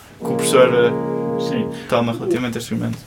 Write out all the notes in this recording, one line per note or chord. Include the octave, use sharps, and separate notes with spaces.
C#3 F3 G#3 A#3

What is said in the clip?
que o professor Sim. toma relativamente a este argumento.